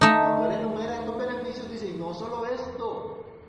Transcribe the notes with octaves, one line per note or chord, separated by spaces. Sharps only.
A3 D#4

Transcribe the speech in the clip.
Cuando él enumera estos beneficios, dice, y no solo esto,